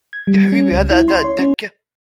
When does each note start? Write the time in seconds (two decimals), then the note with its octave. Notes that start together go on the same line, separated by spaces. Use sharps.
0.13 G#6
0.27 G3
0.52 C#4
0.72 C#2
0.90 E4
1.08 C6
1.24 C#5
1.39 C#4